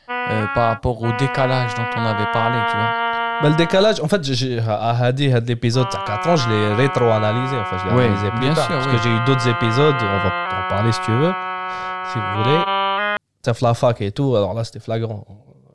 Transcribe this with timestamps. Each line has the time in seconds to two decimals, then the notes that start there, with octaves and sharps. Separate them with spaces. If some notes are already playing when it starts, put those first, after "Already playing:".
0.09 B3
0.41 C#4
1.04 B3
1.98 A#3
5.75 G3
6.07 F#3
6.37 F3
6.70 F#3
8.58 F3
10.46 F#3
12.35 G3
12.66 G3
12.98 G#3